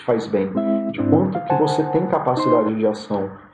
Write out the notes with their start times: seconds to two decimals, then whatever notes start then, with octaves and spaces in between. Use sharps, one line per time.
0.55 G#3 C4 E4 E5
0.98 G#2 C4 D4 E4
1.35 F5
1.50 C5 F#5 G#5 A5
2.37 D#4 C5 C6